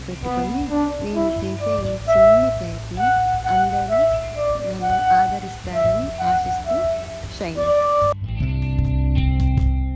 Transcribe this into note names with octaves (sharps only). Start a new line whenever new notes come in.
B3
D4
E4
D5
E5
F#5
F#5
E5
D5
F#5
E5
F#5
E5
D5